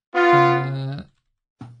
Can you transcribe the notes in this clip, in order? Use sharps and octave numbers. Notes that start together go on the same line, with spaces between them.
B3 F4